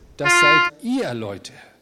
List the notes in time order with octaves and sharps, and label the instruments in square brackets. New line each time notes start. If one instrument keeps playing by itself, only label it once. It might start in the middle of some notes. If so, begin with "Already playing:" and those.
[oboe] F4